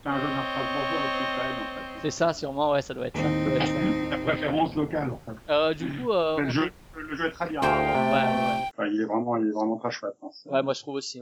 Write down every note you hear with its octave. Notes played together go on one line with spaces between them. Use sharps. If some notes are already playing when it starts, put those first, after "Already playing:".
C4 C#5 D#5
D#2 A2 D#3 C4 D#4
D2 G#4 A#4 C5 F5 G5
C3 A3